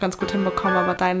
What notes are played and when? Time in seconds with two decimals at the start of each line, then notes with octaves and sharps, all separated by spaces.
0.21 F2 G#4 A4 C5 C#6 G6
0.64 C#5 D5 A5 D6 F#6 G#6